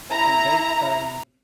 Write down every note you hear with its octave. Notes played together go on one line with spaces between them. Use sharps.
E4 A#5